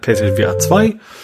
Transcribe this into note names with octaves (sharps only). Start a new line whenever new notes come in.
G2 C5
A4
D#3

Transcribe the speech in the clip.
PlayStation VR 2.